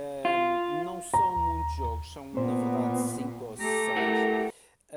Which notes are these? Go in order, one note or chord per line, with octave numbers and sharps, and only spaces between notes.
F4
A#5
D#2
A#2 B3 C4 C5
A3 G4 A4 A#5
E4 A#4 F#5